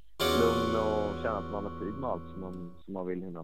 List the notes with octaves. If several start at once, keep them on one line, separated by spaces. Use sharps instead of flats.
E2 C#4 F4 F#4 F#5 D6